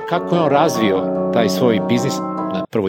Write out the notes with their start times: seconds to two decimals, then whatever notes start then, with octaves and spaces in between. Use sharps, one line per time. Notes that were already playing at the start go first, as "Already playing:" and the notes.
Already playing: A4
0.13 F#2
0.33 D#3
0.54 D#3
0.74 F#2 F#4
0.95 F#2
1.15 F#2
1.36 F#2
1.55 D#3
1.76 D#3
1.97 C4
2.17 C4
2.37 D#3 E4